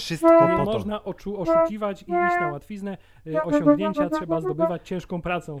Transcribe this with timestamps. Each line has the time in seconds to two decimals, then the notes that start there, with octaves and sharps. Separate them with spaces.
0.19 E4
1.44 E4
2.07 F4
3.32 D#4
3.48 D4
3.63 D4
3.78 D#4
3.93 D4
4.10 D#4
4.26 E4
4.41 F#4
4.56 E4